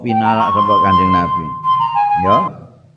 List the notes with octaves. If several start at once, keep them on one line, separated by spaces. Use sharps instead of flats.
G5
A#5
C#6
C6
C6
A#5
G#5
G#5
C6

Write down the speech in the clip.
pinarak sapa Kanjeng Nabi. Ya.